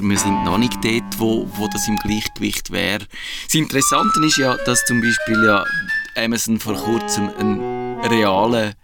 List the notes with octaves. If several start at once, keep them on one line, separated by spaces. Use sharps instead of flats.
A2 G3 D4
G#5
D6
E6
G6
C#5
A6
G6
D#5
F6
G#6
A6
C#2
G#3
F#4
B2
A#3
E2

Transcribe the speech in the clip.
wir sind noch nicht dort, wo, wo das im Gleichgewicht wäre. Das Interessante ist ja, dass zum Beispiel ja Amazon vor kurzem einen realen